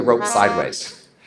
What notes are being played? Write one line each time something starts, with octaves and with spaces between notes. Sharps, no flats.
G#3
A#3